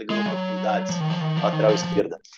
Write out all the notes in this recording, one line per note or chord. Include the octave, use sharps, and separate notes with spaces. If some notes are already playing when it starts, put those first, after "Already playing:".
G#3
F#3
F3
D#3
F3
D#3
F3
D#3
F3
F3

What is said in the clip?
ele ganhou oportunidades na lateral esquerda.